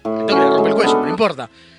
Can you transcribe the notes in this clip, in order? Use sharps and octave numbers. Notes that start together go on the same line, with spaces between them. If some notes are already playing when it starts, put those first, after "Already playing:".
A2
F#3 C#4
G#3
B3 D4 A4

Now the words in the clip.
Al toque le rompe el cuello, pero no importa.